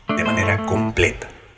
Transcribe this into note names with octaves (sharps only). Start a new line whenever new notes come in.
A3 D4
A2 C5
A3
A3
A2